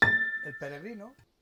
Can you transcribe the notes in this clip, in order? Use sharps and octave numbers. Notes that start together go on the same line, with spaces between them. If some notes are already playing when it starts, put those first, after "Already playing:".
A6